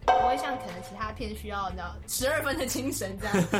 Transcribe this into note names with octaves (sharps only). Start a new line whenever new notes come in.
C5 F#5